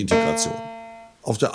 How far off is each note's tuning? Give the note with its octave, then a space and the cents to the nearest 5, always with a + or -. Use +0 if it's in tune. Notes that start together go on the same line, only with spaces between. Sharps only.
A#3 -45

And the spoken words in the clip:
Integration. Auf der